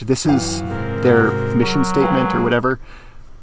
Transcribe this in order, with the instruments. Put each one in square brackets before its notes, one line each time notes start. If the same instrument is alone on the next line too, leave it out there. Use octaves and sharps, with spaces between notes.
[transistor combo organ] F#2 [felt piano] E3 F5
[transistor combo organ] G#2 C3 [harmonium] A#4
[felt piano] F#4
[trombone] F#3
[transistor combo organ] G#3 [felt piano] B4 F5 G5